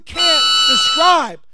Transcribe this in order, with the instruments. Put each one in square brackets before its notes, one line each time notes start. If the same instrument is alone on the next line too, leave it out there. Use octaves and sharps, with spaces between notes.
[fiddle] E6 F#6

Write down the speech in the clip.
can't describe